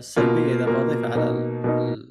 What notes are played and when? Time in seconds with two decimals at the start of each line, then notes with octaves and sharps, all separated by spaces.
0.16 B2 A#3 F4
0.66 B2 A#3 F4
1.15 B2 A#3 D#4
1.64 B2 A#3 D#4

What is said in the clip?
سلبية إذا بضيفها على.